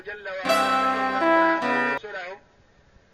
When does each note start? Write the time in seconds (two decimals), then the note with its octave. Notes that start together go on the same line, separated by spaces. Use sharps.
0.45 G2 C4 F#4 E5
1.21 E4
1.62 C#3 B3